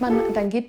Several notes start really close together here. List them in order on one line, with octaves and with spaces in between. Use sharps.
F4 A4 G4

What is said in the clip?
man, dann geht